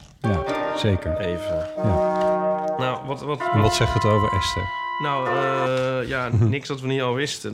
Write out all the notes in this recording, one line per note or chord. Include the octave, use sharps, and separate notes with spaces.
G4 C#5
C3 F3 D4 D#4 A#4
D#4
D#3 F#3 D#4
F4 E5 F5 B5
F4 A4 D6